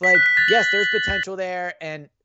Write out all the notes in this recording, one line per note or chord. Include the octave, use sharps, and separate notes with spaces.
B6
F#6
B6
A6
F#7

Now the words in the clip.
Like, yes, there's potential there, and